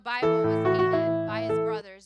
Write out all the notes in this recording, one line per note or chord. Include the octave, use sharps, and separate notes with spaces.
E3 A4
A2
E3 F#4
F#4
A2
E4
E3
A2
E3 A4